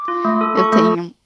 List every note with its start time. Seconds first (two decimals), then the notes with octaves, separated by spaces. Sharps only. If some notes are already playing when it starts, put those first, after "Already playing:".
Already playing: D6
0.08 F4
0.25 A3
0.41 A4
0.57 A4 C#6
0.72 A3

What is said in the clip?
Eu tenho.